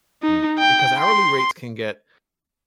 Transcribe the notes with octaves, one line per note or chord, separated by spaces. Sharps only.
D#4
G5
C6